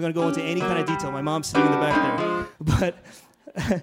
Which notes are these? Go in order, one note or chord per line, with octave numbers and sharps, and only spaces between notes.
C#4 G4
F#3 A#3
G3
G3 C#4 D4 F#4 G4 B4
G3 G#3 A#3 C4 C#4 D#4
F3 G#3